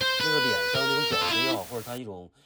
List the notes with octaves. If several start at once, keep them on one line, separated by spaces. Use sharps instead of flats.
C5
B4
A#4
A4
F4
E4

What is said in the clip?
那个脸上那种表情也好，或者他一种